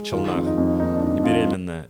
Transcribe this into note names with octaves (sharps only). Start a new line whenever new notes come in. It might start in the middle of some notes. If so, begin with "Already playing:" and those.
Already playing: G#3
D#3 F4
F2
D#4
F2
A#3 D#4
D4
D#3 D#4
F2 F4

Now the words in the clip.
челнах, беременная,